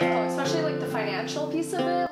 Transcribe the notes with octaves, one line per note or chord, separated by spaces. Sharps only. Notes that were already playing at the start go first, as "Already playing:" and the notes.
F3 C4
D3
C4
D3
C4 G4